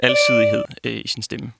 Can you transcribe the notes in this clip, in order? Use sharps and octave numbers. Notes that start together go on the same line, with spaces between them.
D5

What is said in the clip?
alsidighed øh, i sin stemme.